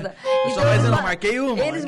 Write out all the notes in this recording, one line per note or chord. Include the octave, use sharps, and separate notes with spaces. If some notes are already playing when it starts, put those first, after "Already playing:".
C5 G#5
A#2 D#5